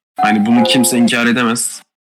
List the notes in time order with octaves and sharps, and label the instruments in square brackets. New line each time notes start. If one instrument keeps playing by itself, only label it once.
[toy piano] C#4 F#5
F4 A4 C5 G#5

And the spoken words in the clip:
Hani bunu kimse inkar edemez.